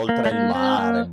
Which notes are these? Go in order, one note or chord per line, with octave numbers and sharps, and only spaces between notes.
A#3
A3
A#3
C4
A#3